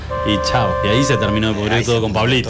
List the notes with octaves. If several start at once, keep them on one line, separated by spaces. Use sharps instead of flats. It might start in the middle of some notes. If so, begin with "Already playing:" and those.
C5 D5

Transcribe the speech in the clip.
y chao. Y ahí se terminó de pudrir ahí todo con Pablito.